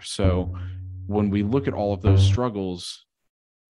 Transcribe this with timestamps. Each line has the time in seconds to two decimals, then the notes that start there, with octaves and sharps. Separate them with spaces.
0.24 F#2
2.07 G2